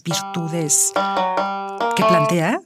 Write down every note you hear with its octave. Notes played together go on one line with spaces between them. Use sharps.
G3
G3
F#3
G3
A#3
A3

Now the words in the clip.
virtudes que plantea,